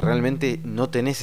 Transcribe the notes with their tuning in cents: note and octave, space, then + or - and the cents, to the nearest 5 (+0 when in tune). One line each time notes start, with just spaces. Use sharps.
E3 -45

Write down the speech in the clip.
realmente no tenés